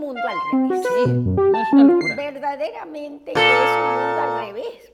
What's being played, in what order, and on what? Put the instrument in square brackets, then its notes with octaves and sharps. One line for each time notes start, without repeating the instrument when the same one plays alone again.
[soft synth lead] F5
C6
C4
F#4
B4
B2
F#2
G4
A5
C#4
F4
C7
[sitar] A#2 A4